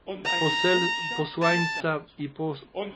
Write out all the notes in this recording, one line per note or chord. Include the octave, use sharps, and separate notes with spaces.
A#5
A5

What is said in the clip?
posel, posłańca i po,